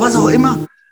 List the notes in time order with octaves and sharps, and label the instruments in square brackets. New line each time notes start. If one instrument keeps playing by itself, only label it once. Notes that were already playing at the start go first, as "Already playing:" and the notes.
Already playing: [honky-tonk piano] F2 G#4 A#4
D#3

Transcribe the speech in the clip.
was auch immer.